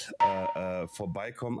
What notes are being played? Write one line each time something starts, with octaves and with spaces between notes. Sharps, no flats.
A#5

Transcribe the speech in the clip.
äh, äh, vorbeikommen.